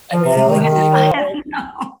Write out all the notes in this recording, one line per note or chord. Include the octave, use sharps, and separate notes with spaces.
F3
C3
C3
D#3
D#3